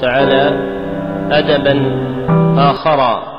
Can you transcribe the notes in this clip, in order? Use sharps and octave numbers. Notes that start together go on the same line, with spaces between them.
C#3 G3 C#4 B4
G2 E3
C3 B3
E3 G3 D6